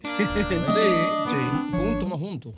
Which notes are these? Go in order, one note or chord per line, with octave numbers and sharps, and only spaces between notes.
A#3 D4
D#1
F#3 A3 C4 D#5
B3
C4
G#1 F3 C#5